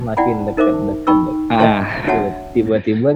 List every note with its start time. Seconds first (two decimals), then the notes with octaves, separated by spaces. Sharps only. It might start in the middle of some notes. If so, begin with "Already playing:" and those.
0.17 E4 D5 F#5 G5 B5
0.57 D#4 A#4 C5 E5 D6
1.07 D#4 G5 B5 C#6 E6
1.60 D#5 E5 G5 A5 C6
2.07 D4 F#4 C#5 E5 F#5 A5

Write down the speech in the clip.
makin deket, deket, deket. Ah, tiba-tiba